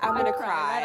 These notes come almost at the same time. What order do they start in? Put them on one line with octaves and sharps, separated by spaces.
A5 D#6 F6 G5 B4